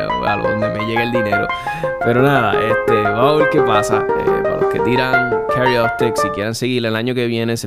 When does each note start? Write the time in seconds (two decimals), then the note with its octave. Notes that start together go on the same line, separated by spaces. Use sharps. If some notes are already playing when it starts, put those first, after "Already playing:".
Already playing: D#5
0.10 B5
0.27 G#5
0.44 C5
0.62 D#5
0.79 C6
0.96 G#5
1.15 C5
1.32 F5
1.49 C6
1.67 G#5
1.84 C5
2.01 F5
2.19 G#4
2.35 F5
2.53 G#4
2.70 C5
2.88 G#4
3.05 F5
3.22 G#4
3.40 C5
3.58 G4
3.75 D#5
3.92 G4
4.09 A#4
4.27 G4
4.45 D#5
4.62 G4
4.79 A#4
4.96 A#5
5.13 F5
5.32 A4
5.49 D5
5.66 A#5
5.84 F5
6.00 A4
6.18 D5